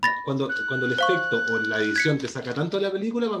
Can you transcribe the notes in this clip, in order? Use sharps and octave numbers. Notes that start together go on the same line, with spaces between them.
B5 A6 A#6
F#6
C5 F5 C#6
G#6 B6 C#7